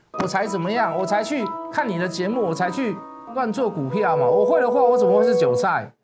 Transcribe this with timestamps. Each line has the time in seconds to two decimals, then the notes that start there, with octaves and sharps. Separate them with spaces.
0.14 D#5
0.45 E4
0.76 E5
1.08 D#4
1.40 E4
1.71 E4
2.02 D#5
2.33 C#4
2.64 D#4
2.95 D#4
3.27 A#3
3.58 A#3
3.89 B4
4.21 G#3
4.52 B3
4.83 B3
5.15 C#5
5.46 A#3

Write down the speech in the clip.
我才怎么样，我才去看你的节目，我才去乱做股票嘛。我会的话，我怎么会是韭菜？